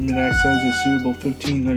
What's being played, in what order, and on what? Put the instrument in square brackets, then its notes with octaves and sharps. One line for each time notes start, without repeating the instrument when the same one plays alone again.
[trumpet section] F#5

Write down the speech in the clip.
Midnight Suns is suitable 15